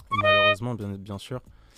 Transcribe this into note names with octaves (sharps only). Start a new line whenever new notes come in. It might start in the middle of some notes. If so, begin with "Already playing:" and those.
C#6
D6
D#5